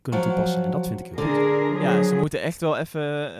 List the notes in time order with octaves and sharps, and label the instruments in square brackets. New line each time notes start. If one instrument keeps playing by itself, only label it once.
[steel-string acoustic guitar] F3 F#3
[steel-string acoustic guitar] D3 [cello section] D4 G#4 A#4
[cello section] F3 F#3 G#4